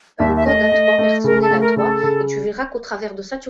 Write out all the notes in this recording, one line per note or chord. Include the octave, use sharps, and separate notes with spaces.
D#2 E5
E5
A3 D#5
A3
A3
C#3 A#4
A4
A3
A#4
C#3 A4
C#3